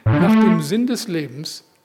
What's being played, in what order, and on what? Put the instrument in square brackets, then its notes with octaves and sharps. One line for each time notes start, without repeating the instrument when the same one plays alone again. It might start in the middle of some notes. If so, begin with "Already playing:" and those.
[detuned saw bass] A2
D3
F3
A3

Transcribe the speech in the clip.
nach dem Sinn des Lebens